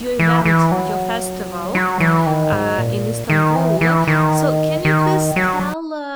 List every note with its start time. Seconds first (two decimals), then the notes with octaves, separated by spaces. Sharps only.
0.19 E3
0.45 E3
0.72 F#3
1.75 F#3
2.00 E3
2.26 D#3
2.52 G#2
2.78 A#2
3.30 D#3
3.56 E3
3.81 E3
4.08 D#3
4.85 D#3
5.36 F#3